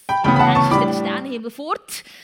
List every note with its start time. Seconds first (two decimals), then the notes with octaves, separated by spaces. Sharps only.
0.09 G5 B5
0.24 D2 C#3 E3 B3 G5 B5
0.36 B5
0.39 F#5 A5
0.55 A5 C#6
0.71 A2 G3 D4 B5 D6